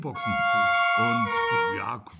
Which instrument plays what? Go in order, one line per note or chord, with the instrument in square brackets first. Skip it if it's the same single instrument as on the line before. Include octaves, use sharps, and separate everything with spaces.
[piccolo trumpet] F5 [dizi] C#6
[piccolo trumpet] A#4